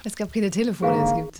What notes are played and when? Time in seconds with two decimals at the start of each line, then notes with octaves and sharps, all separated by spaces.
0.83 G#2 D3 A#3 G#4 F5